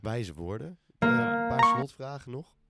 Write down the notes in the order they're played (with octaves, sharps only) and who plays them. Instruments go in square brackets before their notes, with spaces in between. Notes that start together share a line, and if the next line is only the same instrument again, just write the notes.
[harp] A#3
[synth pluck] A#5 C#6